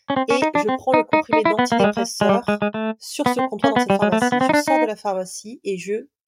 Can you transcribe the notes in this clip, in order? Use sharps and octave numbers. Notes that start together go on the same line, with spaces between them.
C#4
C4
C#4
D#4
D4
C4
D#4
D#4
D#4
E4
B3
A#3
G3
G#3
A#3
G#3
G3
G#3
G#3
A3
B3
C4
C#4
B3
G3
G#3
A3
B3
B3
C4
D#4
D4
D#4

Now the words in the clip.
et je prends le comprimé d'antidépresseur sur ce comptoir dans cette pharmacie. Je sors de la pharmacie et je